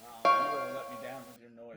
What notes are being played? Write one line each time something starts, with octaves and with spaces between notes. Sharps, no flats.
C#5 F5 G5